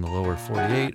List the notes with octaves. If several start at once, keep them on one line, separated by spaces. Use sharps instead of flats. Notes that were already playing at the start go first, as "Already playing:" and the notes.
A#5
A#2
D3 D#3 E4 G#4 A4 F#5
C4 C#4 F4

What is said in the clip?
the lower 48,